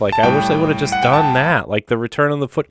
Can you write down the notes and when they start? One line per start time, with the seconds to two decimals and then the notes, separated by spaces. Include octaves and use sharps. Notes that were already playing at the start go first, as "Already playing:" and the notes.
0.12 A5
0.23 A2 G3 G5
0.92 F#5
1.03 G5
1.13 A5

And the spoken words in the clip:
Like, I wish they would have just done that, like the Return of the Foot